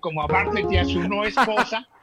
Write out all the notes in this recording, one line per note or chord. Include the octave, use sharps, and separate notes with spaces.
E2
F2 A#4
E2 G#4
F2 F4
F2
C#4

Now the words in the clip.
como a Bartlett y a su no esposa.